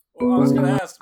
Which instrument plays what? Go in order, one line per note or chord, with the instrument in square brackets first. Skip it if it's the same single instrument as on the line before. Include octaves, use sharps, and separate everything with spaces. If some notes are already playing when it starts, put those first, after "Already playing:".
[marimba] B3 [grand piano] B4
[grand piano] C#3
C#3